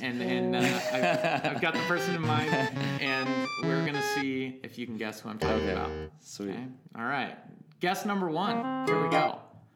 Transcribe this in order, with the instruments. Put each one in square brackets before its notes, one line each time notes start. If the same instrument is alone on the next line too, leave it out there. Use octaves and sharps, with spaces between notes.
[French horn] F#3
D#5
[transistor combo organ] B4
G4
A#2
A4
C#3
D#6
C4
D6
E3
G#4
[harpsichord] D#2
[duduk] A#3
C4
[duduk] E3 [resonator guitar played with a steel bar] G#4
[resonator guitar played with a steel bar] F4 D#5 G5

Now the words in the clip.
And and uh, I've, I've got the person in mind mind, and we're going to see if you can guess who I'm talking okay. about. Sweet. Okay? All right. Guess number one. Here we go.